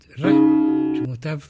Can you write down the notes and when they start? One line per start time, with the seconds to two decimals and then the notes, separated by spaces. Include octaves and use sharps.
0.24 C#3 D#4
0.68 F#4